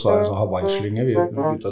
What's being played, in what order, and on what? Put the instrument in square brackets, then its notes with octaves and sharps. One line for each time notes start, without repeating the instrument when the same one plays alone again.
[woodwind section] G#3
G3
F3
C#3
D#3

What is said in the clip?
det en sånn Hawaii-slynge. Gutta